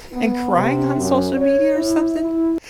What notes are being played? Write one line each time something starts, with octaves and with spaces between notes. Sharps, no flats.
B3
C3
F#2
C#5
E4
E4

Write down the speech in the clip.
and crying on social media or something